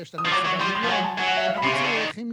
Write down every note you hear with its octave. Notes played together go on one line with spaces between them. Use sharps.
D#6
F3
F#3 D6
F#3 C#6
G3 C6
C6
F3
F#3 G#5
A5
F#3 G#5
F#5
E5
F5
B5
C3 C6
C#3
D3
D#3